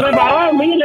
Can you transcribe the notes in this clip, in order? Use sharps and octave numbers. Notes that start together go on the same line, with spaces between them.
E6
E5
A5
G#5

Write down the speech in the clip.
Reparó, mire,